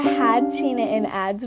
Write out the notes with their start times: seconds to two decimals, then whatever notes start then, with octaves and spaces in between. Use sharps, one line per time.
0.04 C#4 D4 G4 F5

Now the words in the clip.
had seen it in ads